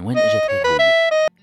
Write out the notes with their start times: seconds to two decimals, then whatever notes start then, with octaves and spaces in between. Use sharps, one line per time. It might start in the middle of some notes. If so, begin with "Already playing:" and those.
0.16 D#5
0.48 C#5
0.64 B4
0.79 E5
1.11 D#5